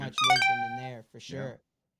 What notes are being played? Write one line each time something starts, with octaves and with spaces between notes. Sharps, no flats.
D#6
D6
F#5
G6
G5